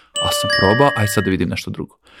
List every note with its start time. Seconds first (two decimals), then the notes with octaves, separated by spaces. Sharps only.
0.16 D5 F#7
0.50 G#6 A#6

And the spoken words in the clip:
a sam probao, aj sad da vidim nešto drugo.